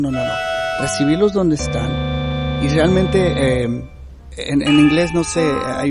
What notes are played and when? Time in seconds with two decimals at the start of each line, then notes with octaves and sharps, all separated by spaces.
0.11 E5 F#5
1.59 D2 B3 C5 D5 D6
4.67 G#4 G5 A5
5.36 C4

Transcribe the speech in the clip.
no, no, no. Recibirlos donde están. Y realmente, eh, en, inglés, no sé, hay